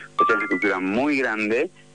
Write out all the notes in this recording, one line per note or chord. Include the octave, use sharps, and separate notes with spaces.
D6
F6
C7
B6
C#7